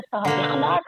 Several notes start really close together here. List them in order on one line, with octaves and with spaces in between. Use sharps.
D3 A#3 B2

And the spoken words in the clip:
ساتھ، اخلاص